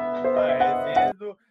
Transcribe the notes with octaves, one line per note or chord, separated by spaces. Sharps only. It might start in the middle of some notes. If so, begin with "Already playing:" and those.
Already playing: B3 E5
C5
D#5
E5
F#5
F#5